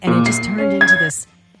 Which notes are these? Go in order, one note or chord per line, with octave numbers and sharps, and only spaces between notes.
A#2
C7
C#4
G#6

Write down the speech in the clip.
And it just turned into this